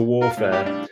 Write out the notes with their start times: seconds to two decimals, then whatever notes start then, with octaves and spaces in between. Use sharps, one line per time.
0.21 F4 A#4
0.37 A2
0.52 G3 G4
0.66 D4